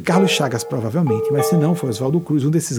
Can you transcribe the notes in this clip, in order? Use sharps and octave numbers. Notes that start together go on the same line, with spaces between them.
G#4 A#4 C5 D#5 F#5 G#5
A4 G#5
D#5 G5 D6